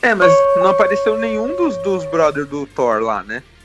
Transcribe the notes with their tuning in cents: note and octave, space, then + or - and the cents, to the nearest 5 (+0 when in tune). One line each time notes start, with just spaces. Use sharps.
C#5 +0 C#6 +0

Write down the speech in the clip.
É, mas não apareceu nenhum dos, dos brothers do Thor lá, né?